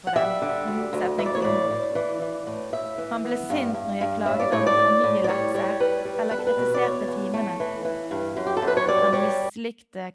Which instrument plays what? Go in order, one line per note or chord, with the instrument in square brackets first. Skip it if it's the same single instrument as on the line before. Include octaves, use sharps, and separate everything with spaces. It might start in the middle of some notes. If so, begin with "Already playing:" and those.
[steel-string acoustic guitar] F#5
G3 E5
D3
D2
D2
E3 E5
D5
C#5
A2 D5
A2
E3
E3
A2
A2 E5
E3
B3
G2
G2
G2
A2 E5
D5
A2 C#5
D5
A2
A2
D5
G3 C#5
G3 C#5
G3 B4
G3
E2 B4
A4
B4
B2
D5
E2 C#5
E2
A3
E3
E3
G2
F#2
G4
A4
F#2
B4
C#5
G3 D5
G3 C#5